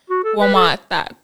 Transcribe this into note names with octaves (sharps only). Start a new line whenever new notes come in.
F#4
A4
B4
A4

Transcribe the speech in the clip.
huomaa, että